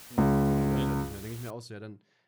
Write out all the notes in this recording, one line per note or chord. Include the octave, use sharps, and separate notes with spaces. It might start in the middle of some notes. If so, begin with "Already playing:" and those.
C#2